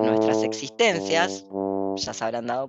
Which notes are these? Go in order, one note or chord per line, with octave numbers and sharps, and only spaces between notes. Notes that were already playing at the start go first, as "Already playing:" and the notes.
Already playing: A2
G2
G2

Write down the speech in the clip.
nuestras existencias, ya se habrán dado